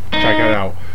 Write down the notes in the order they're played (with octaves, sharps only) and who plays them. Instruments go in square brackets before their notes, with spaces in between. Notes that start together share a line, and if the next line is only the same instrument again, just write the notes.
[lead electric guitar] D#4